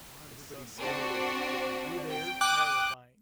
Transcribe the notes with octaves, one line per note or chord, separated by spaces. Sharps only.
C4 D4 F#4
G5
G5 D6 D#6 F#6 D7